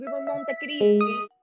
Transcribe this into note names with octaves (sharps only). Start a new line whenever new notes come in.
E5
E5
B6
G#3
D#6